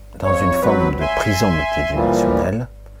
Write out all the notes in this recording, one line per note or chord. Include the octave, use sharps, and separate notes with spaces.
F2 C#5
F#3 C4 B4
E5 G#5 C6
A#2 E3 F3 G3